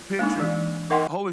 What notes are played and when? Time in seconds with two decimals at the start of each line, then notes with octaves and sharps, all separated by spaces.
0.19 G#3 A#3 D4 D#4
0.40 E3
0.90 D#4 A#4 D#5 F#5 G5 C6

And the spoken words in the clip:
picture. Holy